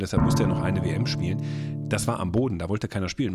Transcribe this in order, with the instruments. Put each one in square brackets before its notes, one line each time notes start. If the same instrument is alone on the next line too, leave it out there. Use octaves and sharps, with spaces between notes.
[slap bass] A2 D3 F3